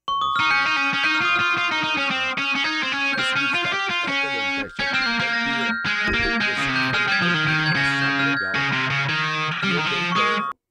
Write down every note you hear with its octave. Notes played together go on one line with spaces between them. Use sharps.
C#6
D#6
D#4 F6
C#4 G6
D#4
C#4
C#4
D#4 G6
F6
F4 D#6
F4 F6
F4
D#4
D#4
C#4
C4
C#4
C#4
D#4 G#6
C4
C#4
G6
C4 F6
C#4
F4
F4
G4
F4
C#4
C#4 G#6
G6
C4 F6
A#3 G6
A#3
A#6
F6
G6
G#3 G#6
A#6
A#3
G#6
G#3 G6
C#3 D#6
C3
G6
G#3 F6
G3 G#6
F3
D#3 F6
D#3 G6
G#6
C#3 A#6
G#6
G6
F6
G#6
C#3 A#6
C3
C#3
D#3 G#6
G3 F6
F3
D#3
F3
C#6
G#3 D#6